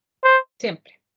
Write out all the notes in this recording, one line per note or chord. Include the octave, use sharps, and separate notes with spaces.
C5